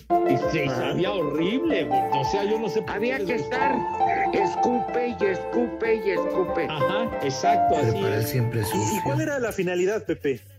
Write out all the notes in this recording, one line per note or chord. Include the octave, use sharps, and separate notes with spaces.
F4 A4 F5
E5
D4 C5
F4 A4
D4 C5
C5
A4 D5
D4 E5
G5
A4
A5
D4 A#5
A4
D4
A4
A#5
F4 A5
A4 A5
G5
F5
G5
F4 A#5
A5
A4 G5
G5
E4 E5
A4 C5
E4
A4
D4 C5
D5
C5
G4 A#4 C5
D4 C5
G4 A#4 E5
D4 F5
A4
D4
A4
A#5
E4 A5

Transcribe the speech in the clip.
Y se Ajá. sabía horrible, güey. o sea, yo no sé por Había qué les que gustaba. estar escupe y escupe y escupe. Ajá, exacto, así es. siempre ¿Y, sucio. y cuál era la finalidad, Pepe?